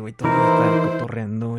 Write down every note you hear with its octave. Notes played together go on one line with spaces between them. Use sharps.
E3 D#4 E4 A#4 C5